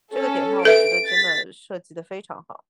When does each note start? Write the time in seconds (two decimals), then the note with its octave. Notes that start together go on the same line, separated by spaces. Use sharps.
0.13 C#4 A4
0.65 A4 B4 E5 D7
1.07 A6 B6